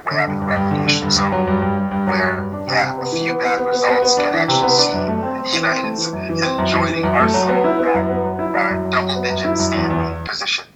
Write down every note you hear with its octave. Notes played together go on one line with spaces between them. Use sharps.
D3
G2
G2
G2
D3
D3
G2
G2
F#3
G2
G2
G2
G2
F#3
G2
G2
D4
C3
C3
B3
E3
B3
B3
B3
B3
B3
B3
D4
E3
C3
B3
D4
F#2
A3
C4
C4
E3
C4
A3
E3
F#2
E3
C4
F#2
E3
E3
F#2
A3
F#3
B3
E4
B3
F#2
B3
F#3
E4
F#3
F#2
F#2
F#3
B3
F#2
E4
F#2
E2
E2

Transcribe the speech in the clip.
way out of the relegation zone, where, yeah, a few bad results could actually see United joining Arsenal in that uh, double digit standing position